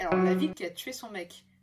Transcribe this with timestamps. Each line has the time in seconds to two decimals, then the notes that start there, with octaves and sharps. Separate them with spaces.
0.12 F#3